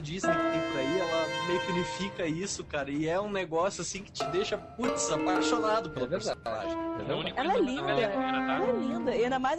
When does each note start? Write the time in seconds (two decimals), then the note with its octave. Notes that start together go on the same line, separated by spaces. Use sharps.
0.23 E4 A#4 C5 E5
4.20 C4 E5 F5
4.84 C#4 A#4 C#5 D5
5.15 D#4 A#4
5.35 D3 F3 F6
6.61 E4
6.95 C2
7.41 G3
7.76 C#3
8.13 C4
8.61 A#3
9.01 E2